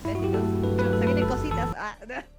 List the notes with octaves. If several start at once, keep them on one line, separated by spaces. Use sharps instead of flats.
G2 E4
F#4
F#3 G4
A3 A4
G2
G2 B4
F#3 B4
A3 A4
G2 B4
G1 A4
F#2
E3 A4